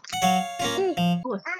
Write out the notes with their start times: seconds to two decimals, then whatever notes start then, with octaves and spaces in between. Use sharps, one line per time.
0.13 F#5
0.22 F#3 C#5 F5
0.60 A#3 C#4 F4
0.97 F3